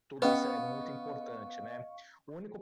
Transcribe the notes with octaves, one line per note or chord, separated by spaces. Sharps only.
B3 C#4 B4 D#5 F5 C#6